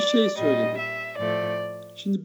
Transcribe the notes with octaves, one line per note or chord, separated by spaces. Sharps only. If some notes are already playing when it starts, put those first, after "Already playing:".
Already playing: D5
A#2 G3 D#5
E5
A2 F3 A3 D5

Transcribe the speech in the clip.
şey söyledi. Şimdi